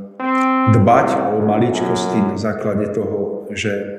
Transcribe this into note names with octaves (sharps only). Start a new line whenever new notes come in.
C4
C2
D2
F#2